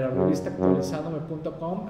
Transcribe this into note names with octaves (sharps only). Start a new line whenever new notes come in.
F#2
F#2